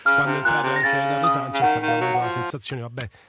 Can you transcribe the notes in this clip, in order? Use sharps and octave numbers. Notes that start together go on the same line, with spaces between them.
C#3 F6
C3
A#2 F#6
C3
A#6
C#3 A6
D#6
C#3
D#3 F#5
D#3
F5
F#3
F#5
F3